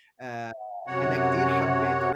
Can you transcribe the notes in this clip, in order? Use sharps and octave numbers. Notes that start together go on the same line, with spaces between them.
F#2 C3 F#4 C#5 F#5